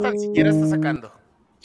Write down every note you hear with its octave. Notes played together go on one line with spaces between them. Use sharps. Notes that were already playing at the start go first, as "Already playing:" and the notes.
Already playing: G#3
D#3